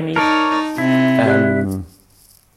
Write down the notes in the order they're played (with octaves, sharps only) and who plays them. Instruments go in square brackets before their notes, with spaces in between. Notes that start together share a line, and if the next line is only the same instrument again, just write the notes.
[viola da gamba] D#4 [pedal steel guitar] A#4 C#5 D5 [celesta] A5 D7 F7
[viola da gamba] C3 [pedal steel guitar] E4
[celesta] G4 D5 F#6